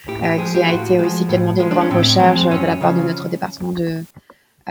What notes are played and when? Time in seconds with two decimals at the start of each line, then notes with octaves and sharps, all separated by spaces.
0.08 A2 G4
0.24 G4
0.38 F3 G#3 G#4
0.55 G4
0.62 F4
0.69 A2 F#4
0.99 F3 G#3
1.29 A2
1.60 F3 G#3
1.71 D4
1.81 C#4
1.90 A2 C4
2.19 F3 G#3 C4
2.51 F#2 C#4
2.81 C#3 F3